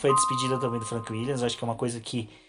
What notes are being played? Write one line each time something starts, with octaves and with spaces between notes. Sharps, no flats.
C6 D#6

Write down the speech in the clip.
Foi a despedida também do Frank Williams, eu acho que é uma coisa que